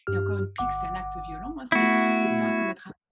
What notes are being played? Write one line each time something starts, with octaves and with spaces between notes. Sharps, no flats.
G2 G4 F6
G1 F#5 D6
A3 B3 E4 F#4